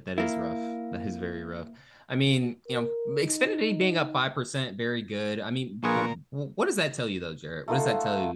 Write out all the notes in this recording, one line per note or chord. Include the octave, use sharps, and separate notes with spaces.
A#3 E4
A#4
D#4
A#1 A#2 F4 G#4 A#4 B4 C#6
A3 D#4 F4 F#4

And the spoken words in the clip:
that is rough. That is very rough. I mean, you know, Xfinity being up five percent, very good. I mean, but what does that tell you, though, Jared? What does that tell you?